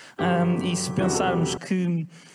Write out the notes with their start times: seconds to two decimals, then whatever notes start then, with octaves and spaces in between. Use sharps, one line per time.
0.19 G1 F#2 F#3 G4
1.00 E1 E2 C3 G3 F#4
1.14 F#4 A4
1.28 G4